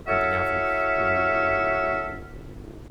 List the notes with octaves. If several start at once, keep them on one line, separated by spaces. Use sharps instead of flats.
E4 F#4 A4 C#5 E5 F5